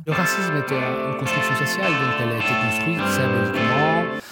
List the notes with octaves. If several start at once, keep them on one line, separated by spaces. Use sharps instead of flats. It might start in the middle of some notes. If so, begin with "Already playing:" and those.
C3 G3 F4 A4
C3 A3 D4
C3 F3 A3 F4 A4
D3 A3 F4 A4
A2 A3 F4 A4
G2 G3 C4
D2 C3 A3 F4 A4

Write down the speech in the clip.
Le racisme est euh, une construction sociale, donc elle a été construite symboliquement